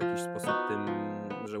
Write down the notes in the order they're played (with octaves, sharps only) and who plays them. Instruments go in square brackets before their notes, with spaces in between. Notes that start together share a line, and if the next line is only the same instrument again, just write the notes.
[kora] F3
B3 D#4 F#4
F3
B3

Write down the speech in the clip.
jakiś sposób tym, że